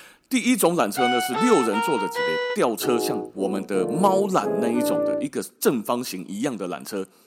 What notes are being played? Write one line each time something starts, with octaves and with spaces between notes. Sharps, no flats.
F#5
A4
A#4
B4
A1 B2 D#4 F#4 G#4
A2 F#3 B3
D3 D#3 A3 A#3 D4 F4
C3 E3 G#3 A3 C#4 G#4
A1 D4